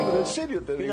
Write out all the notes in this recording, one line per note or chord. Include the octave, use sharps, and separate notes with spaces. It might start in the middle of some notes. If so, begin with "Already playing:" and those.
Already playing: G#2 D#3 G3 C4 E4